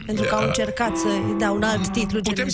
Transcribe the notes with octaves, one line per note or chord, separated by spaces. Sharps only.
C5
F#3 E4 E5
F#3 G3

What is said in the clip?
Pentru că au încercat să dea un alt titlu Putem generic.